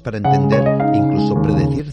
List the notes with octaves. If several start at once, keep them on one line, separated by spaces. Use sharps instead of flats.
C#3 F#5
G#3
C#5
C#3
D#5
D#4 F5
C#3
G#3
D#2
C#3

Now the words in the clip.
para entender e incluso predecir